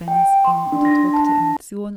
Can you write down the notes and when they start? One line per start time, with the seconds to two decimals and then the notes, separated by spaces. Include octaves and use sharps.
0.08 G5
0.44 C6
0.72 D4
0.85 A#6
1.13 A5